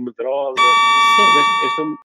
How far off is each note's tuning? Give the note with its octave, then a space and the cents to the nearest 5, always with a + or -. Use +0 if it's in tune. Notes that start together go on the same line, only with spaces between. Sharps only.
A#5 -45 D6 -40